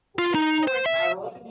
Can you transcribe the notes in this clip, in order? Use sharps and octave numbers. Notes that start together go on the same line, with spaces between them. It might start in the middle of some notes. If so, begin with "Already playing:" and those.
F4
D#4
C5
E5